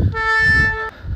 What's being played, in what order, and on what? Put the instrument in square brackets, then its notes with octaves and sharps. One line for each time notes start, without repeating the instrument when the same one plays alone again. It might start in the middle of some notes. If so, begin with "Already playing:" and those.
[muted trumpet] A4